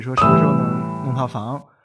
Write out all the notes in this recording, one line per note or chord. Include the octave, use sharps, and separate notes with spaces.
D#6
A2 E3 G3 E6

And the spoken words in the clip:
说什么时候能弄套房？